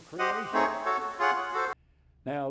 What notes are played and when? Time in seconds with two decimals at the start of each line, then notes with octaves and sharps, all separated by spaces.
0.19 G4 C5 D#5 F#5
0.53 A3 C4 D#4 G#4 C#5
0.86 F#4 A4 C#5
1.19 F4 G#4 C#5 F#5
1.53 F#4 A4 C5